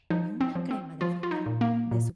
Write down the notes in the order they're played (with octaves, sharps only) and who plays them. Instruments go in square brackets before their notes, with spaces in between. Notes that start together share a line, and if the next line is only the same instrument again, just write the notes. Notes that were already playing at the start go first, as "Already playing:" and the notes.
[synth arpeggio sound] F3 D#4
C4
F3
C4
F3 F4
F4
D#4
A#2
A#3
A#2